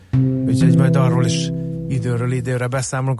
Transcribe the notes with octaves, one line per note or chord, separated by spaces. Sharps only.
C3
E3